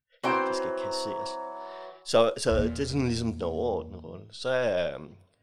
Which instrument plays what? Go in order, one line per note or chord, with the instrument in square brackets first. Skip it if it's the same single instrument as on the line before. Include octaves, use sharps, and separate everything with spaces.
[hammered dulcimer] E3 F#3 [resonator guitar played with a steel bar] C4 C5 G5
[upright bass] E2 A#2